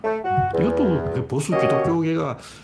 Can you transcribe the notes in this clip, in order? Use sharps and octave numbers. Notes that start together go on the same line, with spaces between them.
A3
F#4
E2
A#3 C#4 F#4 G4 C#5 D#5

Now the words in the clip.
이것도 그 보수 기독교계가